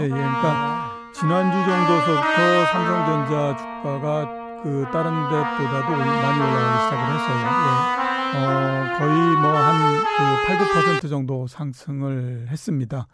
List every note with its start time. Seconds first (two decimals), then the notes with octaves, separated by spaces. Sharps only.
0.13 A#3
1.17 C#4
1.68 D4
2.21 D#4
2.73 A3
3.26 A#3
4.82 B3
5.34 A#3
5.87 A#3
6.39 A3
6.91 A#3
7.44 B3
7.96 C4
8.48 F4
9.00 F#4
9.52 A4
10.05 G#4
10.58 G4